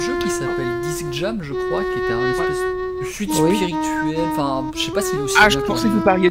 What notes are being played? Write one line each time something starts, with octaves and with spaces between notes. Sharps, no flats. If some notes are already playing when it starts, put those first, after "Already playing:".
Already playing: F4
F#4
D#4
D#4
D#4
D#4
E4
G4
F#4
G#4
G4
G#4
E4